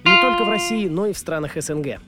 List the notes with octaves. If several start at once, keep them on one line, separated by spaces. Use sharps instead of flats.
F4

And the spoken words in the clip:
не только в России, но и в странах СНГ.